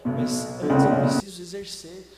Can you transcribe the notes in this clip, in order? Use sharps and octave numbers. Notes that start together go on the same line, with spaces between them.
B1 B2
D3
C#2 C#3
B1 B2
B2